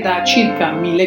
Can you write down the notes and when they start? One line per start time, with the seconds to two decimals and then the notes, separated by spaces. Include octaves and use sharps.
0.02 G2 F5
0.18 F5
0.23 C4
0.33 C5
0.44 D3
0.49 A4
0.65 A3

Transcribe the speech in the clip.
da circa 1000